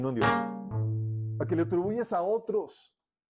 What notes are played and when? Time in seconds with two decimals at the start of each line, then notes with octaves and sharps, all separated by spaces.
0.22 C#3 G3 A#3
0.71 A2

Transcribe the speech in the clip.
no en Dios. A que le atribuyes a otros